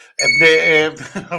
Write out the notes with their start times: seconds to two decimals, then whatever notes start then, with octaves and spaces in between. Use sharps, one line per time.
0.19 C#7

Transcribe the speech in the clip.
E,